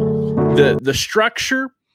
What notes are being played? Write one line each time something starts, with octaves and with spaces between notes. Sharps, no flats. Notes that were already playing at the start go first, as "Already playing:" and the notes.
Already playing: F#2 D3 A3 G#4
F#2 D3 F#3 A3 F#4
E4
F#4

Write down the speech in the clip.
the the structure